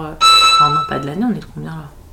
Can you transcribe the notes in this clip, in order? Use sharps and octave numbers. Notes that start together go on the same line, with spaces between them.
E6